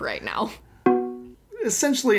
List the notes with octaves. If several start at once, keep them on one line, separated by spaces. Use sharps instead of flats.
B3 F#4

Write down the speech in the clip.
right now. essentially